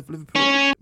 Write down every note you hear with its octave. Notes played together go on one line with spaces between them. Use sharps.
C#4